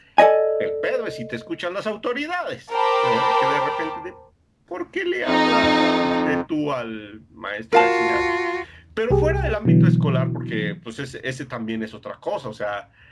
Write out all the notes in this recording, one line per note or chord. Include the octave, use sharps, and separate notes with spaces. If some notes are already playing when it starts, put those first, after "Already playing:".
A4 D5 D#5 G#5
A#4 C5 G5 A5 B5 D6
F2 D#4
F4 F#4 A#4 F5 A5
C2 G4 G#4
B2 D3 E3 F#3